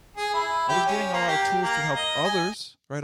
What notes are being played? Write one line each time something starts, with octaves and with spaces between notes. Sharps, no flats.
G#4
E4
G4
C#4
A#3
G4
A#3
D#5
G#5